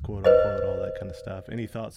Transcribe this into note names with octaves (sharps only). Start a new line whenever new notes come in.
B4 C5 D#5